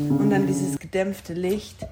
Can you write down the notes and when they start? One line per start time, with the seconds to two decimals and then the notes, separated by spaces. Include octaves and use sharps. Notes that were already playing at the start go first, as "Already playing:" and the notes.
Already playing: D3
0.10 C#3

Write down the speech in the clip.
und dann dieses gedämpfte Licht.